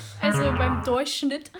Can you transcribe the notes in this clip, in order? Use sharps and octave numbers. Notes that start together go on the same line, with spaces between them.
G#3
C#3
E2
F2